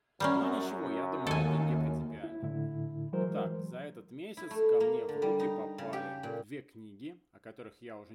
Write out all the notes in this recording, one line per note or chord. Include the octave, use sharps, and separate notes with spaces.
F#2 G3 A#3 C#4
D#2 A4 G#5
E4
A2 D3 E4
E3 F#3 G#3 A#4 C5
E4
A3
A#3
D3
G3
D#4
C#3
G4
A#2